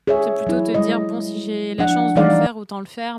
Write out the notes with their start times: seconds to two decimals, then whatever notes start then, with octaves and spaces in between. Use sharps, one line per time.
0.07 G#4 C#5 E5
0.47 F#3 E4
0.74 G3 G#3 D#5
1.78 F3 D4 F#5
2.16 E3 G3 A3 D#4 D5 F5